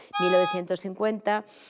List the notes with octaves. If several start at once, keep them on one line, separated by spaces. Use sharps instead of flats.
G#5 D#6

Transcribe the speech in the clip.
1950